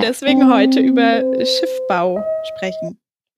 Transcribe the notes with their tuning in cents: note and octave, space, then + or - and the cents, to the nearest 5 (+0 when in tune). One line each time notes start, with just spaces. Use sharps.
C4 +10
C5 -25
D#5 +35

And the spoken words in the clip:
deswegen heute über Schiffbau sprechen.